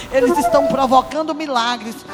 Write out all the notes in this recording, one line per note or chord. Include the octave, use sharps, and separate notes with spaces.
B4
F4
A5
F5
E5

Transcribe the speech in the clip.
Eles estão estão provocando milagres